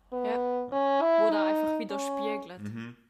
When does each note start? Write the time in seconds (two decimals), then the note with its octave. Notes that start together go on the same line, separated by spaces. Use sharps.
0.13 B3
0.72 C#4
1.02 E4
1.31 D#4
1.90 C#4